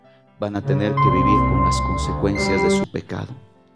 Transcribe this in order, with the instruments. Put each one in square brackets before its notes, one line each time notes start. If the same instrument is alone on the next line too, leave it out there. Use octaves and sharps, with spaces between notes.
[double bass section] C#3
[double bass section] C2 A#2 C4 [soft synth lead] C6
[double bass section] D2
[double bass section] G3 [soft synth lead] C7